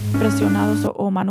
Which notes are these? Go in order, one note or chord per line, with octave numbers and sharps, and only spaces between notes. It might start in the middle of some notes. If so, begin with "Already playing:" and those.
Already playing: G#2
C#4
D4